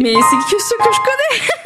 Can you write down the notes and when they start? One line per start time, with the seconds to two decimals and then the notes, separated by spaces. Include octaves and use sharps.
0.15 C6
0.21 A#5 D#6
0.80 G#5 C6